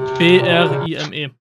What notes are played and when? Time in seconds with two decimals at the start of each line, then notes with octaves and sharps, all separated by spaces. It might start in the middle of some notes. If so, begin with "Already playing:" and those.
Already playing: C3
0.40 A#2
0.49 B2
0.58 C3
0.68 C#3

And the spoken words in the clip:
B-R-I-M-E.